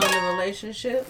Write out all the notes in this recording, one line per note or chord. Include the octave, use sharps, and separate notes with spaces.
C#5 D#5 G#5 A#5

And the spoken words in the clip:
on the relationship.